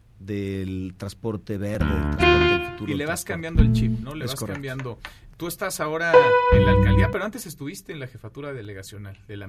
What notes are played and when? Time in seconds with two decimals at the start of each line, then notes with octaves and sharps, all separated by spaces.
1.80 D2
2.20 D#2 F4
3.55 A#2 A3
6.14 B4
6.52 B1 G2